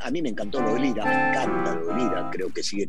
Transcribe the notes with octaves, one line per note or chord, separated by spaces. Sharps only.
D3 B3 C4 D5 F#5 C6
D3 A3 C4 G#5 A5
B2 E3 F#3 F4 G4
D#3 C4 D#4 E4 D#5 F5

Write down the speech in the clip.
A mí me encantó lo de Lira, me encanta lo de Lira, creo que sigue